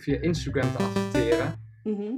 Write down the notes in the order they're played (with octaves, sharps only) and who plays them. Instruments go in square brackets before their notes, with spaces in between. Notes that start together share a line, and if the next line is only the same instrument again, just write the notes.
[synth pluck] C2 C3
A2
C2 C3
G2
[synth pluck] A2 [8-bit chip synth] C3
[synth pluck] A2 [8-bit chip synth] G3
[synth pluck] A2 [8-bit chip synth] G3
[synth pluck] C2 C3 [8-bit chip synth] D4
[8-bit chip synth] E4
[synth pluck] A2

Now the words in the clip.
via Instagram te adverteren. Mhm.